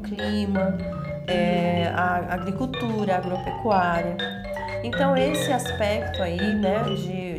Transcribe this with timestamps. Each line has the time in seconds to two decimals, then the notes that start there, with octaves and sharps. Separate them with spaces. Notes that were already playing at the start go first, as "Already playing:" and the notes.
Already playing: G#3
0.19 F2 C5
0.55 F3 D5
0.80 D5
0.92 D3
1.04 D5
1.28 G#3 G4
1.47 G#4
1.53 G4
1.65 G2
1.77 G4
2.01 G3
2.38 D#3
2.74 C3 B4
2.99 G5
3.10 C3
3.23 G5
3.35 G#5
3.47 G#2 G5
3.72 F5
3.84 G3
3.95 D5
4.19 G3 B4
4.44 D5
4.56 G#2
4.68 D5
4.93 F3 C5
5.17 G#4
5.27 C3 D5
5.34 C5
5.42 B4
5.66 F2 B4
5.90 D5
6.02 F2
6.14 C5
6.39 G#3 B4
6.63 G#4
6.75 D3
6.88 G4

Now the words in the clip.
clima, é, a agricultura, a agropecuária. Então esse aspecto aí, né, de,